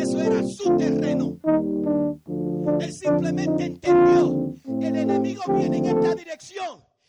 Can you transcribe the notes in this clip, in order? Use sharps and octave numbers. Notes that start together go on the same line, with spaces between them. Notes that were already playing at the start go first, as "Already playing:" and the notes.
Already playing: C2 A#2 G3 C4
A4
F2 D3 A3 C4 F4
D4
D#2 D#3 G3 D#4
D4
D2 D3 F3
D4
F2 D3 F3 D4
D#4
D#2 D3 F3 C4 F4
A2 A3 C4
G4
D#2 D3 F3 A3 C4 G4
A4